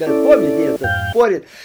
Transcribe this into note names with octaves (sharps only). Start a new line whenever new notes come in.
C#4 E4 A4 D5
F2 G#2 F5 G5 G6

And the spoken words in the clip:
помните этот, да. порит.